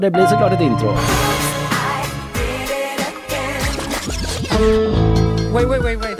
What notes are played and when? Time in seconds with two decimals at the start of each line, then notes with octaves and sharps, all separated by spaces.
0.14 A#1 D3 F5 C6
4.50 A3
4.90 A1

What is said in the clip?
Det blir såklart ett intro. Wait, wait, wait, wait.